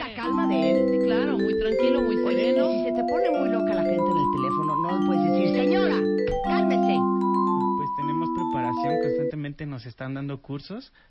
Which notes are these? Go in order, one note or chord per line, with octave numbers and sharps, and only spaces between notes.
G3 C4 E4 C6
A5
G5
E5
C5
B4
B4
B4
A4
G4
A4
A4
G4
C5
B3 F4 B4
A4
B4
C5
C5
E5
F5
B4
C5
D5
G3 D4 F4 E5
E5
E5
E5
C5
B5
B5
C6
D6
C6
C6
B5
G3 D4 F4
G5
F5
C5
D5
B4
B4
A4
A4
A4
B4
G5
G3 C4 F4 F5
E5
F5
G5
C6
B5
C6
A5
B5
B3 E4
A5
A5
B5
F5
B4
A4
B4